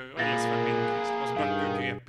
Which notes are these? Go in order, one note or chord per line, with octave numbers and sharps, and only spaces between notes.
A#2 A#3 G#4 B4 F5 A6 A#6
G2 D#3 F5